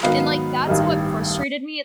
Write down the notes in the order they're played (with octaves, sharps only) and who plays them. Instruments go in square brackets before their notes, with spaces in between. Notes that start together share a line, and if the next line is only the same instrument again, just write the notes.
[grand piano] G#2 D#3 F#3 B3 F5
A1 G2 D#3 G3